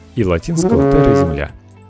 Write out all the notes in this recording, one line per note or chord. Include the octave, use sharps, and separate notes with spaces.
E3
F#3
A#3
C#3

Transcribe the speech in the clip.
и латинского терра– земля.